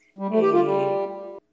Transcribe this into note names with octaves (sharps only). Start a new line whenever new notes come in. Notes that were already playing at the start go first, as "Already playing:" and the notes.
G3
A3
G4
F4
G3